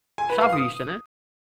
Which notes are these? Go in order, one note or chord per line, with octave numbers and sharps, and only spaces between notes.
G#5
B4
F5
D#6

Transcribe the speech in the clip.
chavista, né?